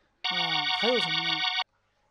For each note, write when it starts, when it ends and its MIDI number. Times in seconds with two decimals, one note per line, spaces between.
0.24 1.62 78
0.24 1.62 82
0.24 1.62 85
0.24 1.62 86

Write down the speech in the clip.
那还有什么呢？